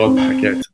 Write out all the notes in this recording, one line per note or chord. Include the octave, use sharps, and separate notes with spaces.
C4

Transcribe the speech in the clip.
odmah na keca.